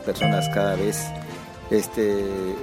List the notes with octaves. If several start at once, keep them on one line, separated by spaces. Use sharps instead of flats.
D#3 F5 G#6 C#7 F#7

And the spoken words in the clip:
personas cada vez este